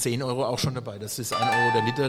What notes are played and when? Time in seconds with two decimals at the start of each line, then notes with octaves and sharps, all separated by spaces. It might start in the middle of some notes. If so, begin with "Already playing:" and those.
1.32 D5
1.42 G5
1.52 A5